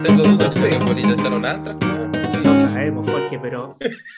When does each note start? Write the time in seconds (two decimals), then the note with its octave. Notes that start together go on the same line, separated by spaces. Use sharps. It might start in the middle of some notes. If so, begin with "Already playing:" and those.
Already playing: D#2 D#3
0.08 G#3 C#4
0.24 G#3 C#4
0.40 D#4 G#4
0.56 G#2 D#3 F#3
0.72 F#3
0.81 G#3
0.87 F#3
1.04 G#3
1.18 D#2 D#3 G#3
1.81 F#2 D#3 F#3 A#3
2.13 D#4
2.24 F#4
2.33 A#3 D#4
2.44 G#2 D#3 C#4 F#4
3.07 F#2 C#3 F#4 A#4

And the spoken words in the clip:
Tengo dudas, ya que le inyectaron Antrax, weón. No sabemos, Jorge, pero